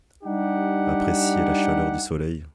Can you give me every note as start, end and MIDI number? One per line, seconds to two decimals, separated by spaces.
0.23 2.08 55
0.23 2.08 62
0.23 2.08 63
0.23 2.08 67
0.23 2.08 78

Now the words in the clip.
apprécier la chaleur du soleil.